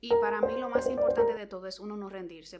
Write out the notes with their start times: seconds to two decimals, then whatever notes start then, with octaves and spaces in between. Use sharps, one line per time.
0.10 A#4
0.43 C5
0.75 C5
0.86 C5
0.98 D5
1.08 C5
1.18 A#4